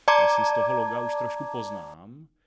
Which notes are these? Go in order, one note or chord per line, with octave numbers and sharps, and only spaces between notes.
D5 A5 A#5 D6 G#6